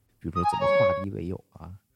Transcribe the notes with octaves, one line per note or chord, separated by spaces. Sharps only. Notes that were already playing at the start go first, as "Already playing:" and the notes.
D#6
G#5
A#5
C#5